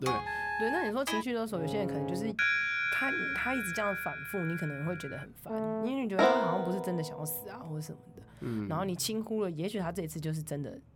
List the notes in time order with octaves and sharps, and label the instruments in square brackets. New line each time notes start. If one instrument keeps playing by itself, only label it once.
[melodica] F#4 [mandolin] G#4
[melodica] G#5 A5
[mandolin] E4 D#5 [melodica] G#5
[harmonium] G#2 C#3 C#4
[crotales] F6 F#6 G#6 A#6 D7 D#7
[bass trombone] A3
[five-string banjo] B3 C4 E4 A#4